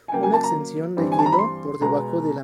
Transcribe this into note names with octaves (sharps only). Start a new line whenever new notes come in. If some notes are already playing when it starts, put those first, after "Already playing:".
G#5
C#3 F#3 A#3 G5
G#5
A5
A#5
G2 E3 G3 C4
G#5
A5
A#5
B5
C6
B2 G#3 B3 A#5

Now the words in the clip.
una extensión de hielo por debajo de la